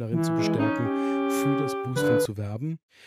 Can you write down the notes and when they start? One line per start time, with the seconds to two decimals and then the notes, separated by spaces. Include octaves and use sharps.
0.13 E3
0.37 G#3
0.59 C#4 D#4
0.85 G4
1.96 D3 B4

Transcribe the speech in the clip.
darin zu bestärken, für das Boostern zu werben.